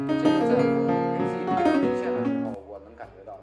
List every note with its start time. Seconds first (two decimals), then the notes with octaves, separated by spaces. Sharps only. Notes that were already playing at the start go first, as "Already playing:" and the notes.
Already playing: C#3
0.09 D#4
0.25 F3 D#4
0.41 A#3
0.50 B3
0.57 C#3 A#3
0.88 F3
1.19 F#3
1.47 F#3 F#4
1.57 F4
1.65 D#4
1.74 C#4
1.83 F#3 B3
2.04 B3
2.14 A#2
2.25 C#4